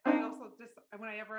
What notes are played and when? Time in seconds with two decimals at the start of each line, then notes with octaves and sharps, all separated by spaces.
0.05 C4 D4 D#4